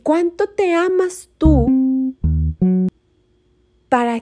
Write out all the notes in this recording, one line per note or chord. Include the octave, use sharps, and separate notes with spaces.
C#2
C4
D#2
F#3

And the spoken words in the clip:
cuánto te amas tú para